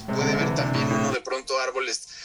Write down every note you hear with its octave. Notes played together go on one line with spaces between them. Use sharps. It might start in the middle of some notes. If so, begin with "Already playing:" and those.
Already playing: A2
C3 G#3
D3 G#3
C3
E3
C3 D4
A2
A2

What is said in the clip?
y puede ver también uno de pronto árboles